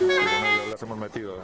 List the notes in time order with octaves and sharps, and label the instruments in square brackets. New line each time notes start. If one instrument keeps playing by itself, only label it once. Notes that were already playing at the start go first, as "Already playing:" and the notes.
Already playing: [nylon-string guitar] F#4
[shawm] C#5
G#4
A4
G#4